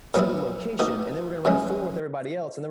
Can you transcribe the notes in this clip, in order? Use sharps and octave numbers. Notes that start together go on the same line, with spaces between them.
A#2 F#3 B3 E4
B2 A#3 D#4 F#4
F#2 E3 G#3 C#4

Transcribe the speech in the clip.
to the location, and then we're going to run four with everybody else, and then